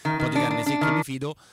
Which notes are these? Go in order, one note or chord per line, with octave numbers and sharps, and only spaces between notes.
D#3
D#3
D4
D4
D4
D#3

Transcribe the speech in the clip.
però di carne secchi mi fido